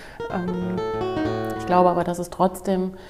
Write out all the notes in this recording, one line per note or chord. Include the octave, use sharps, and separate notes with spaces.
A#4
A2 C5
A4
A#4
A2
A4
A2
F#4
D#4
A2 F#4
A2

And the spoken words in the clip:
Ähm, ich glaube aber, dass es trotzdem